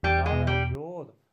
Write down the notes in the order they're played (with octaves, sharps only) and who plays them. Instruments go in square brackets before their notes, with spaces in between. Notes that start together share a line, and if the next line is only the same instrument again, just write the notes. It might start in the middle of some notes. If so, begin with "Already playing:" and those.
[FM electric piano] E2 [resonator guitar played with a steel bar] G3
[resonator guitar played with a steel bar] G#3
[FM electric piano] B2
[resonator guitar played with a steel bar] G3